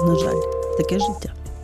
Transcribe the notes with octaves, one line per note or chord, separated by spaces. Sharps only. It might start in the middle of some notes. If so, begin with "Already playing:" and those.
Already playing: C5 C6
G4
A#4
A#4
A#4
A#4
G#5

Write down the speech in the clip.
На жаль, таке життя.